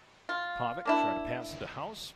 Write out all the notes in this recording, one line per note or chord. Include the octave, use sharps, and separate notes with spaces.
F4
A#3 D4 E4